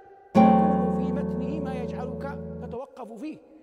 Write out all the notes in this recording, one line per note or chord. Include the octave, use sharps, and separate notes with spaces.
E2 F#3 A3 C4 G5